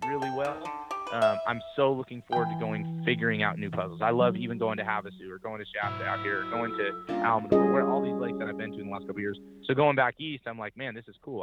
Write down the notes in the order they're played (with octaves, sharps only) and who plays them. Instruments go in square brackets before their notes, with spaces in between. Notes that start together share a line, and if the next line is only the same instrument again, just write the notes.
[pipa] A4
G5
D#3
D3
G4
B4
E5
[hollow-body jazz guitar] E3 G5
[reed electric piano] F#3
[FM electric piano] G#2 B2 [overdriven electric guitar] F#3 E4 [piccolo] E6
[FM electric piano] F4 A4
[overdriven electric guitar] G2 [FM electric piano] A#3 C#4 D4 [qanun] F4 A#4 A5
[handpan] G3 C#4 F4 G#4 D#5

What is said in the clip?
really well. Um, I'm so looking forward to going figuring out new puzzles. I love even going to Havasu or going to Shasta out here, or going to Almanor, where all these lakes that I've been to in the last couple years. So going back east, I'm like, man, this is cool.